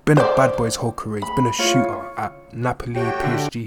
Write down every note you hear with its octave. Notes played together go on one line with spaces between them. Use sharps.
C5 D5
B5
E4 F4 C#5
A3 F#4 G4 C#5 G5
D3